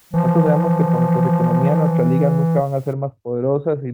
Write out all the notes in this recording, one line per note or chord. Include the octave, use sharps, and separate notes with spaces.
E3 F3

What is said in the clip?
Nosotros sabemos que por nuestras economías, nuestras ligas nunca van a ser más poderosas y